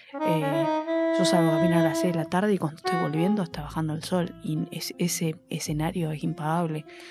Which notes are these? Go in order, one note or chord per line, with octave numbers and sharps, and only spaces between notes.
C#4
D#4
C#4
E4
D#4
E4
F#4
G#4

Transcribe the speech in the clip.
eh, yo salgo a caminar a las 6 de la tarde y cuando estoy volviendo está bajando el sol. Y es- ese escenario es impagable.